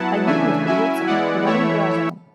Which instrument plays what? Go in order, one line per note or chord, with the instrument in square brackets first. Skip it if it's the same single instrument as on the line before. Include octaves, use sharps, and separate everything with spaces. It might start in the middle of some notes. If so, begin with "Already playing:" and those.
Already playing: [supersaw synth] F#3 B3 E4 F#5 A5
C#3 E3 A3 D4 E5 G#5
F#3 C#4 E4 E5 G#5
E3 G#3 B3 E4 D5 F#5
E3 A3 E4 C#5 E5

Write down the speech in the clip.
А гибнуть придется рядовым гражданам.